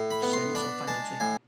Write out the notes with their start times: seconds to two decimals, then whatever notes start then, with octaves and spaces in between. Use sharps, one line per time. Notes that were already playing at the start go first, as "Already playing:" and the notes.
Already playing: A2
0.11 B5
0.22 B3
0.33 C6
0.55 D4 B5
0.87 G#3 A5
1.20 A2 G#5